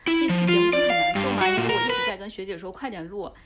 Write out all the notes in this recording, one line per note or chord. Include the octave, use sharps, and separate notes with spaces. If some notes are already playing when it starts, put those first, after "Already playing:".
E4
F3
F4
D5
F5
G2
F#4
A#2
A#4
B4